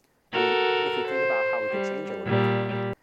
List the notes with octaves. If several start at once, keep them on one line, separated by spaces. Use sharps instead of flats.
F#4 A4 A#4
C5
G3
A#2 G3